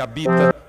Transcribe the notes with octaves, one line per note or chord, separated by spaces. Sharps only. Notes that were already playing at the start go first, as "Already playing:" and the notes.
C3 F3 C4